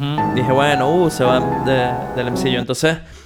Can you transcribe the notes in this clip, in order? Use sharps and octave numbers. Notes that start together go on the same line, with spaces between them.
A1 G#2 D#3 A5
F#5
C#2 C3 E3 G#3 G#5
A5
F#5
C2 C3 F#3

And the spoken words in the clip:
Dije, bueno, uh, se va de- del MCU. Entonces,